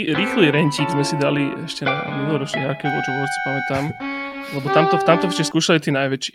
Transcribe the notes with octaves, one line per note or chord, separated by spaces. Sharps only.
B3 C4 G4 A4
B5
C#4 E4 F4 A4 A5
B4 F5 G5 D6
D3 G#3
E5 G#5
F#5 G5
C#4
C#4
G4
D4